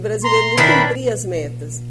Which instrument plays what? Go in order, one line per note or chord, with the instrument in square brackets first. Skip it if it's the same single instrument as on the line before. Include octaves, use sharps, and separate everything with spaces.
[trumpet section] A#5 C6
[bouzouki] D#3 E4 B4 [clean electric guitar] C#4 D4 [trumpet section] B5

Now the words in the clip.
brasileiro não cumprir as metas.